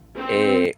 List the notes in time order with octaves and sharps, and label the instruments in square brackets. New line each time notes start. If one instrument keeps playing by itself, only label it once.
[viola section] C4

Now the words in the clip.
Eh,